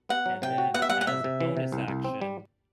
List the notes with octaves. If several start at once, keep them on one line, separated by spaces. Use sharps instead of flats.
B3 F#5
F#3
C3 G5
F#4
B3 F#5
E5
G3 F#5
F#5
C3 E5
C3
E3
C3
C2
C2
C4
G3